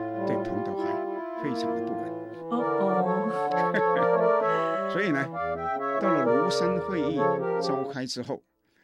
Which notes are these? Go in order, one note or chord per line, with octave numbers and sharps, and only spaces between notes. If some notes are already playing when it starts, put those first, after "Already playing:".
Already playing: A2 F4
G3
F4
G3
E4 F4
E4
A#3
A2
E3
E3
D3 A#4 D5
F3
A4 C#5
D3
F3 A4 C#5
A4 C#5
F3
A#4 D5
A3 C#5
A#4 D5
E3 C#5 E5
G3
E3
E2 D5 F5
E5 G5
C#3
C#5 E5
E3
C#5 E5
C#3 A#4 D5
E2
C#3
F3 A4 C#5
G4 A#4
C#3
G4